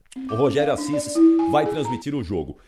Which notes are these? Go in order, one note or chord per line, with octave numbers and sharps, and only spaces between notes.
C4
D6
C#4
F5
D4
D5
E4
G#5
G#4
A#5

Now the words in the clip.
O Rogério Assis vai transmitir o jogo.